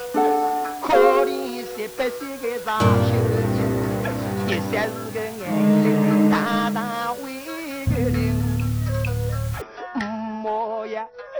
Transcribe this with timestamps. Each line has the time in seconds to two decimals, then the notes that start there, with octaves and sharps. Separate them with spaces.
0.14 D4 A4 F#5
0.92 F#4 G#4 A#4 F5
2.80 C2 G2 A#2 A#3
5.46 D3 D#3 G#3 D#4
7.87 D1 B3